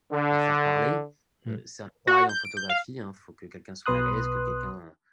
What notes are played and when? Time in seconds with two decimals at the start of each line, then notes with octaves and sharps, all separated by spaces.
0.11 D3
2.07 F#4
2.29 G6
2.45 D7
2.57 G6
2.69 F5
3.86 B1 B2 B4 C6 D#6 F#6